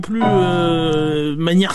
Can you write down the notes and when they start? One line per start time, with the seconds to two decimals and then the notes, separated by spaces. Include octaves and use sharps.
0.21 C3 G3 D#4 F#5 B5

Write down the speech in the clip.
plus euh, manière